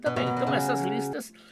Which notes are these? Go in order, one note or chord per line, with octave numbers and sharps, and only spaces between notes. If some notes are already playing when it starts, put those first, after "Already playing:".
B2
B2
F#3
F#3
C#3